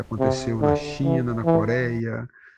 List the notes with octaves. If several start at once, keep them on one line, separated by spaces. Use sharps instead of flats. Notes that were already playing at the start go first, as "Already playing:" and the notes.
C3
D3
E3
E3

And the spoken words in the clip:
aconteceu na China, na Coreia,